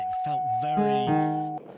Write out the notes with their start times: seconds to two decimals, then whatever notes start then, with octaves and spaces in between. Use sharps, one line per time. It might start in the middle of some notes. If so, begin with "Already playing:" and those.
Already playing: F#5
0.77 G#3
1.07 D#3